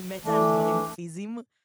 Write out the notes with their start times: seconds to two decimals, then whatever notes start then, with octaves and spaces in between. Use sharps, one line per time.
0.25 E3 A3 D4